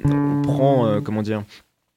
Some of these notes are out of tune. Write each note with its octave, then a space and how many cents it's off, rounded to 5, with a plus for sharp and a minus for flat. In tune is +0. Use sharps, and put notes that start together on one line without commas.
D3 -40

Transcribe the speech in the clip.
on prend, euh, comment dire,